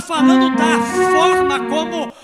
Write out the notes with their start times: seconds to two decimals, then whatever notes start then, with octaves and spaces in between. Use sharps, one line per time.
0.18 C4
0.58 A#3
0.95 F#4
1.58 A#3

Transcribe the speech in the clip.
falando da forma como